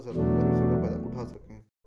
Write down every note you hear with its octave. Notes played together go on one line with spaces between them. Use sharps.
E2 B2 F#3 A3 D4